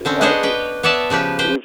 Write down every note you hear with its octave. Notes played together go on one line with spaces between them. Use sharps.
D3 C4 C#4
B3 D4 G#4 C5 C#5 D#5
B4 G5
B3 C#5 D5 E5 A5
C#3 F3 G4 B4
B4 C5 G5